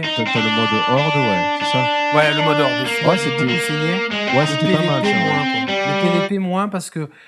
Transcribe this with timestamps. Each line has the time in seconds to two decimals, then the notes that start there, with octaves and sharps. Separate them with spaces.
0.04 D#4
0.27 C4
0.35 D4
0.98 D4
1.61 D4
2.23 D#4
2.39 D4
2.86 A#3
3.48 A#3
4.11 G#3
4.27 C4
4.42 D#4
5.05 C4
5.68 G3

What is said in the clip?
le mode horde, ouais, c'est ça. Voilà, le mode horde. Celui-là, Ouais, j'ai beaucoup saigné. Ouais, Le c'était PVP pas mal ça. moins, ouais. quoi. Le PVP moins parce que